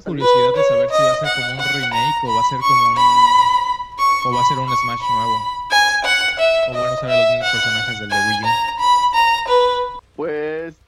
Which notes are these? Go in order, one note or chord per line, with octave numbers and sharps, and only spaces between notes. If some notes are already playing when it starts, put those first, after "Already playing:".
B4
C#5
D#5
F#5
F#5
A#5
B5
C#6
B5
C#6
B5
C#6
B5
G#5
F#5
E5
D#5
E5
F#5
G#5
A#5
B5
A#5
B4